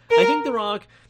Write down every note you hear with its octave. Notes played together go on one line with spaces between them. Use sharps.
A#4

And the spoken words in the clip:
I think The Rock